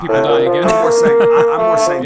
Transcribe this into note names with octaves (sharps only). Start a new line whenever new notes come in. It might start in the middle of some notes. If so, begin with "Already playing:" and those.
A2
A#2
F3
A3
A#3
A3
A3
F3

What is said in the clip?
people I, die I'm, again. I'm more saying. I, I'm more saying.